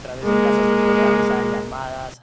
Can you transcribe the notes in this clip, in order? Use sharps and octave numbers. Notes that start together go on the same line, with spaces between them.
G#3 A#3